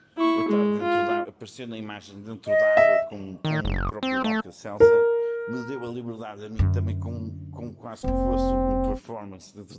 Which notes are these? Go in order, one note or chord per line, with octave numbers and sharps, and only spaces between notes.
E4 C#6
G#3
F4
D#5
E5
D#3
F#1
C4
A3
A#4
F#2 D3
F1 A#3 C4